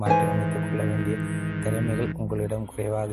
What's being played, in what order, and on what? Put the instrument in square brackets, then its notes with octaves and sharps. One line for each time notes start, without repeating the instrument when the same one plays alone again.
[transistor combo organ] G#2 D#3 [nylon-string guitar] E3 C5 G#5